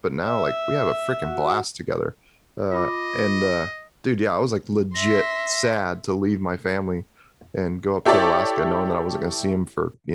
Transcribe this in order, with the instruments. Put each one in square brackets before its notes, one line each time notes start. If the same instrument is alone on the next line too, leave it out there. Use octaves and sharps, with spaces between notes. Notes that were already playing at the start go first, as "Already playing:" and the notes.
[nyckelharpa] E5
[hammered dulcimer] F#4
[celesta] F4 B5 D6 [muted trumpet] D#5
[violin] E5 C6 [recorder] A#6
[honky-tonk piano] E4 G4 A4 C#5 D5 E5